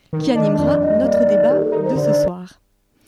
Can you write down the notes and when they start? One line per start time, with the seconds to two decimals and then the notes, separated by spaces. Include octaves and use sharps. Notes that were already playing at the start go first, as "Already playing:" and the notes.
0.13 D#3
0.35 D4 D#5
0.58 F2 D5
0.81 G3 D#5
1.04 A#3 D5
1.27 D#3
1.50 D#3 G4
1.62 A4
1.72 D#4 A#4
1.84 C5
1.95 D3 D5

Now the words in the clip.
qui animera notre débat de ce soir.